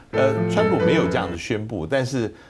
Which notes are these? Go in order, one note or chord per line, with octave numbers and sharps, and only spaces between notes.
A2 A4
F3
F#2 A4
F3 B4
F#2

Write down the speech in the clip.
呃，川普没有这样的宣布，但是。